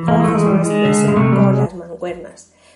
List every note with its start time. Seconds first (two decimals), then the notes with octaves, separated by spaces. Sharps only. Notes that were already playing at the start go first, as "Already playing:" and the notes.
Already playing: E3
0.08 A#3
0.20 G#3
0.24 A3
0.35 G#3
0.47 G3
0.59 G#3
0.70 D#3
0.85 D3
1.01 C#3
1.08 G#3
1.16 C3 A3
1.32 G3
1.47 G#3